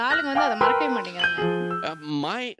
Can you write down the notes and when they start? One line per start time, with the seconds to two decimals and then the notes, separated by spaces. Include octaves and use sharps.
0.10 F6 F#6 A#6
0.35 F5 G5 G#5 D6 F6
0.61 A#4 B4 G5 B5 C6 E6
1.19 G6 D#7 F#7
1.38 F3 G#4
1.71 E6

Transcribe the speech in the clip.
ஆளுங்க வந்து அதை மறக்கவே மாட்டேங்கிறாங்க. My